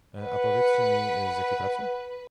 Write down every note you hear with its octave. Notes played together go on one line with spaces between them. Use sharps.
B4 F#5